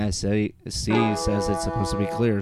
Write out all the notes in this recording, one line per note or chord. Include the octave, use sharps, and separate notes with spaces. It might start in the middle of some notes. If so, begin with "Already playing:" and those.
E3 F#3 D4 G#4